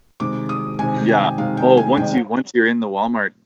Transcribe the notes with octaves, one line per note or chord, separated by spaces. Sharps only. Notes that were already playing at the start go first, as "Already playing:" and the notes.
C3 D#3 G#3 D6
D#6
C3 D#3 G#3 G#5
G5
C3 D#3 G#3 F5
G5
G#5
C3 D#3 G#3 G5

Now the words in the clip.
Yeah. Oh, once you once you're in the Walmart,